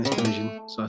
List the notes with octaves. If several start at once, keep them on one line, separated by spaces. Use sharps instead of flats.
C#3
G#3
A#2
A3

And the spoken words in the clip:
this division. So I